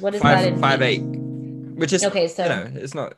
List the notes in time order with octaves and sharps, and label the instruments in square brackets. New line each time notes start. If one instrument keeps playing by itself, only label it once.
[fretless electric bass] C3 D#3 A#3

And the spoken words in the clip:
What is that Five in five feet? eight, which is Okay, so you know, it's not.